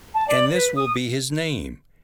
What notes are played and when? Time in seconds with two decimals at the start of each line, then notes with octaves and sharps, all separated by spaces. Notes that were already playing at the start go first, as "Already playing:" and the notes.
0.14 A5
0.28 D5
0.54 B4
0.76 D#6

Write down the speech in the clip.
And this will be his name.